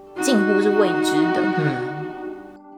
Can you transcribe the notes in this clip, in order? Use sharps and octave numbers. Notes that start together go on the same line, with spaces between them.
D#4 F#4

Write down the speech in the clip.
近乎是未知的。嗯。